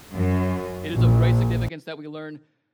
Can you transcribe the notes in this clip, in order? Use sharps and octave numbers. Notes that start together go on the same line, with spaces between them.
F#2
A#1